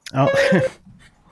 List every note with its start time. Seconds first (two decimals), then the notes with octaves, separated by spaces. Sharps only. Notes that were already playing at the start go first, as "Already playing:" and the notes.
0.26 C#5
0.43 C5